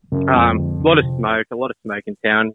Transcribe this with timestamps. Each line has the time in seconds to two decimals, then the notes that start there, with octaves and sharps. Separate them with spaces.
0.12 F#2 C#3
0.34 F2 G#3
0.58 D3
0.80 D3
1.03 C3